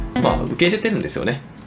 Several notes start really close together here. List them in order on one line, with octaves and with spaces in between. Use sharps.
B3 B2 A#3 D#3